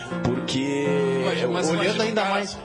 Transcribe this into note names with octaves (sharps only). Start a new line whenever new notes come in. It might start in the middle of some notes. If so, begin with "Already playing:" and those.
A#2 F3 E4
D#4
C3 F3
C3 F3